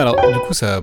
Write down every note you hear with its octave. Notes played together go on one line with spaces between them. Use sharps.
C#5
G5
B4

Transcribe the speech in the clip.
alors, du coup, ça